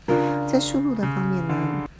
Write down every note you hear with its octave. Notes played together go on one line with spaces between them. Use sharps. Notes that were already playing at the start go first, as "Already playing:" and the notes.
C#3 D4 F4 A#4
C#3
D3